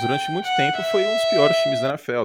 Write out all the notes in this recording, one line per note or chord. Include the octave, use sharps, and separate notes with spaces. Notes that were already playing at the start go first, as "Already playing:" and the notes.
Already playing: G5
F#5
E5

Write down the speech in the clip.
Durante muito tempo foi um dos piores times da NFL.